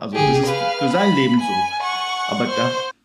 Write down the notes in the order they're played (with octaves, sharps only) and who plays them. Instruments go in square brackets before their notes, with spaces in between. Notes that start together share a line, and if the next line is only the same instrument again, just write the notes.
[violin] G4 G#4
B4 F5
B5
G#5
F#5 C#6
C5